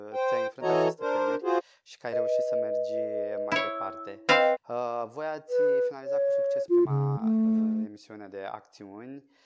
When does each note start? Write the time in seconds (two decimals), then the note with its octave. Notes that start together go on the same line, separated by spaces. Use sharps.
0.14 C5 G5
0.62 E3 F#4 A4 C#5 D#5 A#5
1.00 D4 A#4 C5
1.43 F4 F#4 G#4 C5
2.12 B4 D#5
3.52 E4 C#5 E6
4.29 C4 B4 D#5 F5 G5
5.49 B4
6.04 C#5
6.69 F4
6.88 C#3
7.21 A3